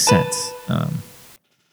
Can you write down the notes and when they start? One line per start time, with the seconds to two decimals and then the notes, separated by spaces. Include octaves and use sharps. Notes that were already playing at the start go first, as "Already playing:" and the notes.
0.07 B4 A5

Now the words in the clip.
sense. Um,